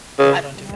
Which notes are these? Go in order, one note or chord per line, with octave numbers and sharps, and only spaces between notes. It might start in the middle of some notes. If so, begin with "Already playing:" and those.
C#3